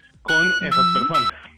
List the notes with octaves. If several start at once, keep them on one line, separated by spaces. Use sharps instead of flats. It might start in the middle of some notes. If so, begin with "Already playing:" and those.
F#6
E6
E6